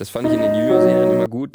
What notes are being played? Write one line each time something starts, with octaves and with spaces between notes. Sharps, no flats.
D#4
F#3